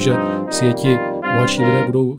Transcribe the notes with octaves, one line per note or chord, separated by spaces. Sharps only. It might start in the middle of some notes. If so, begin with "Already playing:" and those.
Already playing: G2 F3 C4
D#4
F2 D#3 G3 A#3 D#4
F4
G2 G3 C4 F4
F4 A#4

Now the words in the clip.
že si je ti bohatší lidé budou